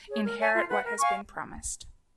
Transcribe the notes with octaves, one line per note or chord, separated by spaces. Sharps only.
G#4 C#5
A#4
C#5 G#5
F4
B4 F#5
A#4
F5 G#5 C#6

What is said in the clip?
inherit what has been promised.